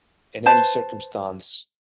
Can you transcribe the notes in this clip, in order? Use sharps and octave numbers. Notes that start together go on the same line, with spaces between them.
B4 C5 A5